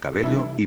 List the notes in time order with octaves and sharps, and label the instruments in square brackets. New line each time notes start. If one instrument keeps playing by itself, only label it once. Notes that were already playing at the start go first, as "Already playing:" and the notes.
[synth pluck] C3 E3 G3 D4 A4 [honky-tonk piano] E4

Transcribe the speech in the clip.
cabello, y